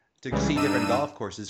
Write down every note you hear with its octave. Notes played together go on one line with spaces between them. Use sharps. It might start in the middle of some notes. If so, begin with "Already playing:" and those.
C2 C#3 E3 G3 G#3
G2 D4 D#4 E6 D#7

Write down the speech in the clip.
to see different golf courses,